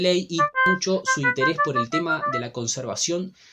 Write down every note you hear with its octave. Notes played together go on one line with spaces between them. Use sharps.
D5
C5
C5
B4
C5
D5
D5
E5
F5
D5
E5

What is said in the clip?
ley y mucho su interés por el tema de la conservación